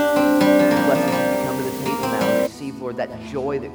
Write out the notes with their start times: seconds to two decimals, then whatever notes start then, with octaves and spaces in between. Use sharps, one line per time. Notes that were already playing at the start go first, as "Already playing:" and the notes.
Already playing: D4 G4
0.16 C4
0.41 G3
0.59 F3
0.71 A#3
0.76 G3
0.95 F3
1.08 G3 A#3
1.86 A#3
2.03 C4
2.21 G3